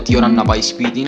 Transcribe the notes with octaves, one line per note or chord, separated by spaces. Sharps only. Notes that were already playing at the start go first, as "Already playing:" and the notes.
A3 A#3
A#3